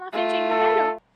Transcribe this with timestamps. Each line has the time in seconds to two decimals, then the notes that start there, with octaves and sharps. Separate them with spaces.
0.12 A3 F4
0.51 A4